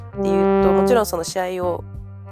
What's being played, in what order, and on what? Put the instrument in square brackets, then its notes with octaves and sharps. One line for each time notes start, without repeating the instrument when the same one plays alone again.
[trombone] G3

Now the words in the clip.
っていうともちろんその試合を